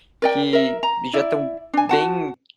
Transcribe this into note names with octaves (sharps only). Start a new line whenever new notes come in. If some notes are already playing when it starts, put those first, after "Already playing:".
A#4 D5 G5
A#4 E5
A#5
E4 D5 E5
D4 G#5
F#4 F#5 A5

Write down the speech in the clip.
que já estão bem